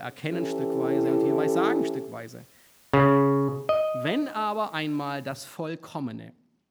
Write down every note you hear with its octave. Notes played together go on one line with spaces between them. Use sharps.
E3 C#4 E4 G4 A4
C#3
D#5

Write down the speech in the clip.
erkennen stückweise und wir weissagen stückweise. Wenn aber einmal das Vollkommene,